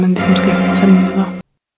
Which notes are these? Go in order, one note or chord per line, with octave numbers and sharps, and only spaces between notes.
F#2 E3 G3 C4 F5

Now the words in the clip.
man ligesom skal tage den videre.